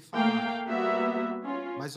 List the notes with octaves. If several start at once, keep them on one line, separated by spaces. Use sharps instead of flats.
A3 A#3 F5 G5
G3 A#3 B3 F#4 E5
C#4 F4